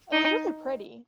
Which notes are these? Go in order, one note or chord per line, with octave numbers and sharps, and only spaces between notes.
D#4